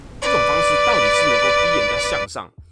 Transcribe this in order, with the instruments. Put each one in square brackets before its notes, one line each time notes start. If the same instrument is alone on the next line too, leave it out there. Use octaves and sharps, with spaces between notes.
[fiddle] B4 D5